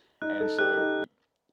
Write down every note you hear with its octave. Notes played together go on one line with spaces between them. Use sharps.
D#4 F#6
A4
G4 F#6
D#4